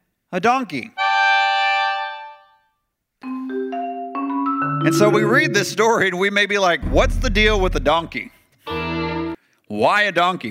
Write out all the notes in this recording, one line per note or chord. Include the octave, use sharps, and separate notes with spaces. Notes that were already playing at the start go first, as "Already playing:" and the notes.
D5 G5 A5
C4
G4
F5
C#4
B5
E6
D3
E4
F4
C#3
D#1 F2
E2 D4 E4 A#4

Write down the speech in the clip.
a donkey. And so we read this story and we may be like, what's the deal with the donkey? Why a donkey?